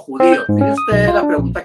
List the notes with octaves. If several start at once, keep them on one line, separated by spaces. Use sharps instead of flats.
C4
G6
G#2
C#4
D#6
B1
F4
D4
A#1